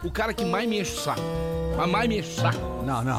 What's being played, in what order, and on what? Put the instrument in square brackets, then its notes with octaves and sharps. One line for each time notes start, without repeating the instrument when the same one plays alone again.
[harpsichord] A#3
D4
[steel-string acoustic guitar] E3
A#2 C4
F2 B2